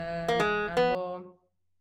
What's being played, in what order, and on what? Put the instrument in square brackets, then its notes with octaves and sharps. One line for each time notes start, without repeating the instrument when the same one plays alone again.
[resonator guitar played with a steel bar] A#3
G#3
B3